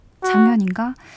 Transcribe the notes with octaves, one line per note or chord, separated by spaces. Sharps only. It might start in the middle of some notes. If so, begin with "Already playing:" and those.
F#4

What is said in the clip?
작년인가